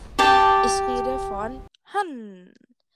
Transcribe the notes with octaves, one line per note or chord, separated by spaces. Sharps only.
G4 A5